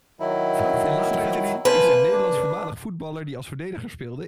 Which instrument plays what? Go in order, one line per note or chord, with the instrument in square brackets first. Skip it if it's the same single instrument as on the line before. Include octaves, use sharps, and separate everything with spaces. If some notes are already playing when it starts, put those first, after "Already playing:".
[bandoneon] D#3 F#3 E4
[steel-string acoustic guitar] A#3 B4 [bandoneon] C5 G#5 A5
[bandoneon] D4